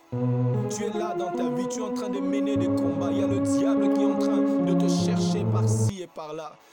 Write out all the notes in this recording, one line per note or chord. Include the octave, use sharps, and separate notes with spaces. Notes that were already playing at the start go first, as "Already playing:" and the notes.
B2
G#3
F4
B3
B3
C#4
G#2
C#4
C#4
G#3
C#4
F3
G#2
A2